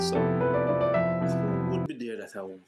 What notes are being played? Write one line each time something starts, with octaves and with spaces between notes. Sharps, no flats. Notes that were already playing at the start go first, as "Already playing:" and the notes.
Already playing: F2 G4
C3 F3 B3 E4 A4
F2 B4
D5
C3 F3 B3 E4 D5
D5
F2 E5
C3 F3 B3 E4
F2